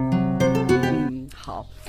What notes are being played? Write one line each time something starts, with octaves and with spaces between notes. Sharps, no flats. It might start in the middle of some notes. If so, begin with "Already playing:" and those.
Already playing: C3
F#3
C3 C5
A4
B3 F#4
G4